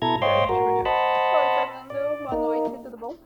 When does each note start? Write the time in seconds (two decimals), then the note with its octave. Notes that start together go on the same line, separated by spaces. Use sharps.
0.02 B2 E4 A4 A#5 G#6
0.22 C5 C#5 D#5 F5 G5 C6
0.49 F#4 A#4
0.85 C5 D#5 F#5 A5 B5
1.90 D5
2.32 A#3 D#4